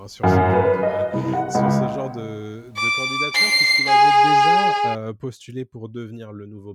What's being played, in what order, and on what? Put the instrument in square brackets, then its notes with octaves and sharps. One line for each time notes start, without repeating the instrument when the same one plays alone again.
[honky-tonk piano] F#2
B4
D#5
C2
F#5
C#2
[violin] D6
C7
G#4